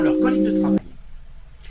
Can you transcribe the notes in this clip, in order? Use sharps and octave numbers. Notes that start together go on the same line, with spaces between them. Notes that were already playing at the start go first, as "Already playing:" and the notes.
Already playing: D#4 F#4 C5
G3
G3